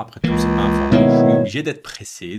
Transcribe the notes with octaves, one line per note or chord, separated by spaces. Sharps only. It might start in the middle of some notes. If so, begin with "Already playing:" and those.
C#2 E3 A#3
B2 D#3 G#3 A#3 B3 E4 C#5